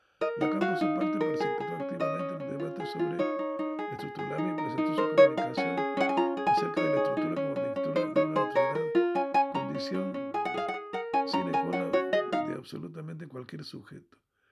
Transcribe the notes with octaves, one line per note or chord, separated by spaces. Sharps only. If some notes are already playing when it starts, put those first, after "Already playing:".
A#4 D#5
D#4 F#5
F#4 F5
D#4
D#4
A#4
G#4
G#4
C#4
C#4 D#5
C#4
C#4
F4
G#4
F4
D#4 C#5
D#4
D#4
G#4
G#4
G#4
D#4
A#4
D#4
A#4 C5
D#4 C#5
A#4 F5
C#4 F#5
G#4
C#4 F#5
G#5
F4 A#5
G#4
G#5
G#4
D#4 C#5
G#4
D#4
C#4
C#4
C#4
D#4 C5
D#4 C#5
G#4 C5
A#4 C#5
A#4
F4
C#4 G#5
C#4 G#5
C#4 A#5
C#4
C#4
C#4
G#4 G#5
F#5
G#4 F5
F#5
G#4
A#4 F#5
C#4 G#5
C#4 A#5
A#4 G#5
C#4 F#5
F#4 C#5
G#4 D#5
D#4 F5